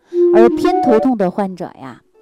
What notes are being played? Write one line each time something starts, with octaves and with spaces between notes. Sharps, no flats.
F4
D#4
F#5
D5